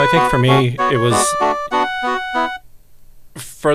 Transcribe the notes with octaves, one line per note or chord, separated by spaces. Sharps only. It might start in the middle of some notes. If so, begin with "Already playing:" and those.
Already playing: B4
B3 F#4
A3 C#4 F#4
B3 F#4 C#5
C#5
G#3 B3 F#4 D5
A3 D4 F#4
B3 D4 F#4 F#5
B3 F#4
B3 E4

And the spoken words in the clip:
I think for me, it was for